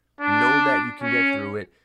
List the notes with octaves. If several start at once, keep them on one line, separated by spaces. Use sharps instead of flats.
D4
C#4